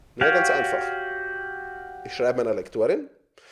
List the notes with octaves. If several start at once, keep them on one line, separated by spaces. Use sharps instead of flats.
F#4 G4 C#5 F5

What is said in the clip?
Naja, ganz einfach. Ich schreibe meiner Lektorin